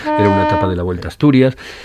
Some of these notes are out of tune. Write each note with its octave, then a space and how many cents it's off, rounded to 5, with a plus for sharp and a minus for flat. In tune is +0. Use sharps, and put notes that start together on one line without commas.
D#4 -40